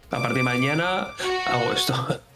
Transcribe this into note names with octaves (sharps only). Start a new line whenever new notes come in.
D6
F#4